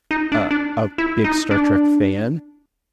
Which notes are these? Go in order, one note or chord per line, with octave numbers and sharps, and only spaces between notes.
D#4
D4
D4
E4
D#4
D4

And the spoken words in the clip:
uh, a big Star Trek fan,